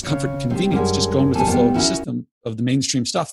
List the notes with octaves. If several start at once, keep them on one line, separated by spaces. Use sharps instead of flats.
C#3 C#5
C3 D#3 G3 C4
F#2 D3 G3 G#3
F2 D#3 G3 C4 A4 G#5
D#3 G3 B3 C4
C#4 D#4 E4 F#4 A#4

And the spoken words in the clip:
comfort and convenience, just going with the flow of the system of the mainstream stuff,